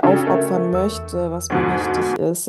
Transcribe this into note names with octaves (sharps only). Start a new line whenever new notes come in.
C#3 D4 F#4 A4 G5
A3 A#4 E5
E2 E6
D2 G#2 B2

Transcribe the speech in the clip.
aufopfern möchte, was mir wichtig ist